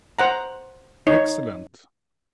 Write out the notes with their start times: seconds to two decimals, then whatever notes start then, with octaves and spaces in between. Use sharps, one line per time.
0.19 C5 F#5 A#5
1.07 D#4 C#5